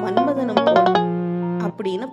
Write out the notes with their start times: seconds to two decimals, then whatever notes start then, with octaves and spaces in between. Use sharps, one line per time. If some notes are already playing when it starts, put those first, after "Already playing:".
Already playing: F#4
0.17 B3 F4
0.36 B3
0.56 A#3 C#4
0.67 D#4
0.76 F#3 F4
0.86 F#4
0.95 F3 G#4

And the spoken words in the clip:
மன்மதனும் போல் அப்படின்னு